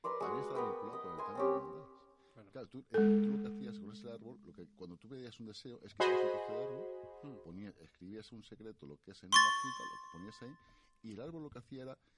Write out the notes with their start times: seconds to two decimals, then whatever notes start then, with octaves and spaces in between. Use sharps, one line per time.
0.04 A#4 B4 D5 C6
0.20 G#3 F#4
0.55 B3 A#4 B4 G5
0.93 D#5
1.17 A#4 G#5 C6
1.35 C4 C#4 G4
2.94 G#3 A4
6.00 F#4 G#4 C5 D#5 B5
9.33 C6 C#6 A6